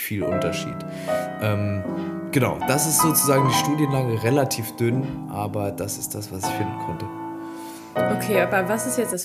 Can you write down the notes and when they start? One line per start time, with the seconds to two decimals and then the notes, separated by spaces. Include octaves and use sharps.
0.22 D#5
0.32 F#2 D#3 G3 C5 E5
1.08 D#5 F#5
1.85 F#2 E3 G3
2.61 F#5 A5
2.99 B5 D#6
3.37 D#2 D#3 A3 B5
3.45 C6
3.53 G5 B5
4.90 C2 C3 D#3
6.43 A1 A2 E3 F#5 A5
7.96 F#1 E2 B2 F#3 A3 D#5 F#5
8.34 B4 D#5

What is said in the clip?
viel Unterschied. Ähm, Genau, das ist sozusagen die Studienlage relativ dünn, aber das ist das, was ich finden konnte. Okay, aber was ist jetzt das